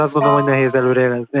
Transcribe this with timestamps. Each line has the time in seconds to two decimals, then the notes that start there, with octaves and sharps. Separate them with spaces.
0.21 E5 A5 C6 D#6 E6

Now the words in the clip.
azt gondolom, hogy nehéz előrejelezni